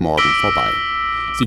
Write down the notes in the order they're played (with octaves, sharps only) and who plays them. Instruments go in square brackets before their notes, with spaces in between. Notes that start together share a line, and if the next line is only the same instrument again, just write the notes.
[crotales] D6 E6 A#6 B6 D7 G7